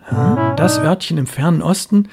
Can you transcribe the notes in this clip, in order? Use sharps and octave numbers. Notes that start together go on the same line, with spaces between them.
G#2 B2 D3
C#4 E4
D4 D#4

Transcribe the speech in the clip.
Hä? Das Örtchen im fernen Osten?